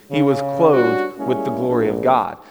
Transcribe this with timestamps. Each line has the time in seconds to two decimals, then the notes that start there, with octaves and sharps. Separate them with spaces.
0.10 C#3
0.73 G3 C#4 D4 F#4
1.18 G3 G#3 A#3 C#4 E4 G#4
1.67 A#1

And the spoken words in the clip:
he was clothed with the glory of God.